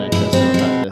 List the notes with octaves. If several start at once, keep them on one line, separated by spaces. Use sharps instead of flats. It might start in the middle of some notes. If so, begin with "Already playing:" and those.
Already playing: B2 G#3
E4
C4
B2 G#3